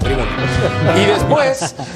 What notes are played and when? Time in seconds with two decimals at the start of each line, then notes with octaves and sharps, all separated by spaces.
0.05 D1 D#4 F#5
0.18 B1 C3
0.38 B1 F#2 C3 B3
0.67 G#2
0.88 E3 D4 F4 B4 E5
1.18 C3 G3 C5